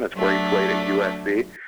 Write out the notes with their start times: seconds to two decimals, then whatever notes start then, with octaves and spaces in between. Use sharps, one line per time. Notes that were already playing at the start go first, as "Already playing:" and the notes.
0.15 F#3 A3 D4